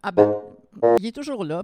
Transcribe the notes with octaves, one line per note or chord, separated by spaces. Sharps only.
G#2
A#2